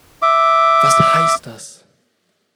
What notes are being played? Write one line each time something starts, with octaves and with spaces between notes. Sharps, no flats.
E5 D6